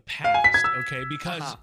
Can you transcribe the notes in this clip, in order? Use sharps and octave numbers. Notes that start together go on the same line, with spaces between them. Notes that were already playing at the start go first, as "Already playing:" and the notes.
F5
G#5
B6
G#6
E6